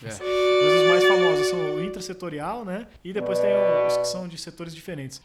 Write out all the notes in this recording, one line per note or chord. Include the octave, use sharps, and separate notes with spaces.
F#4 D5
B2 D5